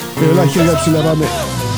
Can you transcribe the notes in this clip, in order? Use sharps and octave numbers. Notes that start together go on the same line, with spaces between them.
C#3
E5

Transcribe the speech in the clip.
Έλα χέρια ψηλά πάμε.